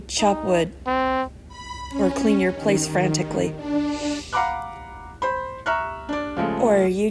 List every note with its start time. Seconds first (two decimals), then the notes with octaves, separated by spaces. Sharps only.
0.19 D#4
0.87 C4
1.48 B5
1.89 C#4
2.52 D#3
3.55 D4
4.33 F5 F#5 A#5 B5 D6 F#6
5.22 C5 B5
5.66 E5 A#5 C#6 F6 F#6
6.09 D4 D5
6.37 C#3 F3 G#3 A3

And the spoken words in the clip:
chop wood or clean your place frantically. Or you